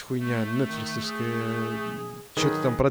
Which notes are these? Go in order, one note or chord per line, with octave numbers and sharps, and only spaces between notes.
A3
D#3
G#4
D#3 F#3 G#4 B4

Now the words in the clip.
хуйня, нетфликсовская, что-то там про